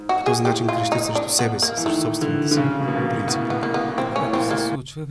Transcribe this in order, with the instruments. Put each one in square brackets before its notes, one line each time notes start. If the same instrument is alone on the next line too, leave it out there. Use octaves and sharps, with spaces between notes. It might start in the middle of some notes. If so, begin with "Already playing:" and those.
Already playing: [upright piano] G#2
[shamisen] F#4
G#4
[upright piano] A2 [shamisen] G4
[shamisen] F4
D#4
D4
B3
A#3
[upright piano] E3
[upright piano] D#3 [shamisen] A3
[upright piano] D3
D3
C#3
B2
A#2
B2
A#2
[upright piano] A2 [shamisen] B3
[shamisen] B3
A#3
B3
[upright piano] A2
[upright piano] A#2 [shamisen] C4
[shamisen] C#4
[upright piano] A2
[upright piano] A#2 [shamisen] C4
[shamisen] A#3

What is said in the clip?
по този начин крещят срещу себе си, срещу собствените си принципи. Което се случва